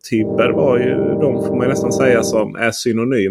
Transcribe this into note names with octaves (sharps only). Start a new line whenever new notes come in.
F2 A2 D#3 G3